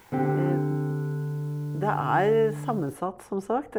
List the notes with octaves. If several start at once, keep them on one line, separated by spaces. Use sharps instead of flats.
D3 C4 G4